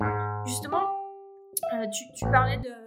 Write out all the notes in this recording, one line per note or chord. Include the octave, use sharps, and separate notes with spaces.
G#2
G4
E5
A1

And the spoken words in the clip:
justement, euh, tu, tu, parlais de,